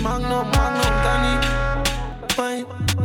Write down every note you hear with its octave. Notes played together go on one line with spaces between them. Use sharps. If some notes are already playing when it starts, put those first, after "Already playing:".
B3
C#4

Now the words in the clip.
magnum, magnum tonic. Fine,